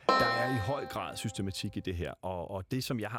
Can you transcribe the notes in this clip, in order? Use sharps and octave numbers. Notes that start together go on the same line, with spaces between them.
C4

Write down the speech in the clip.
Der er i høj grad systematik i det her, og, og det, som jeg har